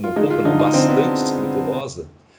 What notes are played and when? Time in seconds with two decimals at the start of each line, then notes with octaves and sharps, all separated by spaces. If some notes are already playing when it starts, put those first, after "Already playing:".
0.04 F4
0.16 G#3 D#4
0.30 F4
0.45 D3 D#4
0.59 D#4
0.74 D3 C4
0.89 B3